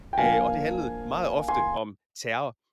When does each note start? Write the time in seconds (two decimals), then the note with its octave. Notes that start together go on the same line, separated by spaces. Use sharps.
0.13 G5
0.18 F3 A#3 D4 F5 G#5
1.48 G#5 C6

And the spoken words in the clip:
Øh, og det handlede meget ofte om terror.